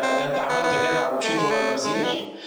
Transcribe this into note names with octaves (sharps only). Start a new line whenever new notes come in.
C4
C4
B3
B3
A3
G#3
A3
G#3
A3
B3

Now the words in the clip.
ده أنت عملت جدع ومشيت ورا المسيح